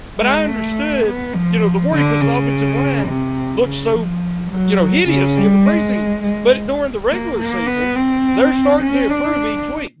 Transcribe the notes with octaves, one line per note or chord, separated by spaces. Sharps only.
G#3
A3
B3
F3
D3
C#3
C3
C#3
F3
F#3
C#3
G3
G#3
G#3
A#3
A#3
B3
C4
C#4
D4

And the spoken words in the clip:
but I understood, you know, the worry because the offensive line looks so, you know, hideous in the preseason. But during the regular season, they're starting to improve each week.